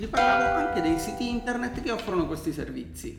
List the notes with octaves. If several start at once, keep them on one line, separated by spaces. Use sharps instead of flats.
G4 B4 F5 F#5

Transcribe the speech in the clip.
ti parlavo anche dei siti internet che offrono questi servizi.